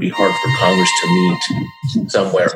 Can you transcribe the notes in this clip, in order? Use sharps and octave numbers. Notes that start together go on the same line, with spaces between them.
A#5 C6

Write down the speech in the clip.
be hard for Congress to meet somewhere